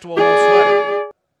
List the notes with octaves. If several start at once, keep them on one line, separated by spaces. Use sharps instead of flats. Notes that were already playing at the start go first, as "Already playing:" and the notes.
G#4 D5